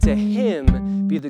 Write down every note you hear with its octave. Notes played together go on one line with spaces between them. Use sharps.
G#3
G3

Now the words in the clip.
to him be the